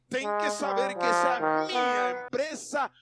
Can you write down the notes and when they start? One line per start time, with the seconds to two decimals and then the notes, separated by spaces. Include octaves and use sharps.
0.23 G#3
0.64 G3
0.98 F3
1.40 D#3
1.74 B3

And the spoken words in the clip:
tem que saber que essa é a minha empresa